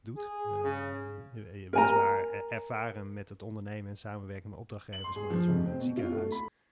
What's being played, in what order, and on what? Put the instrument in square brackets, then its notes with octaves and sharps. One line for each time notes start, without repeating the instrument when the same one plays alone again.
[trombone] G#4
C#3
[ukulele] A#4 G#5 A#5
[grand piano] F#7
C6
G#4
F3
F1
C4
B2
F4
A3
B5